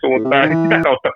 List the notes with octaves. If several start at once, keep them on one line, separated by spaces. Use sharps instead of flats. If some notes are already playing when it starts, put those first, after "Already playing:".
A2
C3
C#3
D#3
E3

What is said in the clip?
suuntaan ja sitten sitä kautta